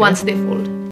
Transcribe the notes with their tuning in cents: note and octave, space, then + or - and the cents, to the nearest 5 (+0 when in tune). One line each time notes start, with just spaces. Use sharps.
G3 +0 C#4 +0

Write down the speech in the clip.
once they fold?